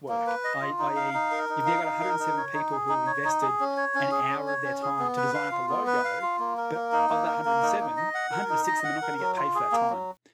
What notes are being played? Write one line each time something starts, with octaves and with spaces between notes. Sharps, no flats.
A#3
B4
D#5
F4
D#4
F5
D#4
A#4
D#4
F5
D#4
A#4
D#4
C#5
D#4
G#4
D#4
C#5
D#4
G#4
C#4
C#5
C#4
G#4
C#4
C#5
C#4
G#4
B3
B4
F5
F4
B3
B4
F5
F4
A#3
A#4
A#3
D#4
A#3
A#4
A#3
D#4
D#4
D#5
F#5
A#4
D#4
D#5
F#5
A#4
F#3
F4
G#4
A#3
F#3